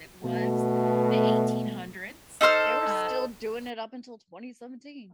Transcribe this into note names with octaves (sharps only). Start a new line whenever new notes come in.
B2 A3
D#4 A4 C5 F6